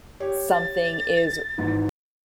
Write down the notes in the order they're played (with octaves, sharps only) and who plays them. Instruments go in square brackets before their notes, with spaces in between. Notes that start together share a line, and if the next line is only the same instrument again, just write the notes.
[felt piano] G4 C#5
[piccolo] A6
[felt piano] G#1 G#2 E3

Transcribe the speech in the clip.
something is